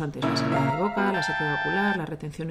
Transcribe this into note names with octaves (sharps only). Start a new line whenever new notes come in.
A#1 A#2 C#3 E4
E5 F5 A#5
B3 F#4
G5 A5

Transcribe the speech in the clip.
antes, la sequedad de boca, la sequedad ocular, la retención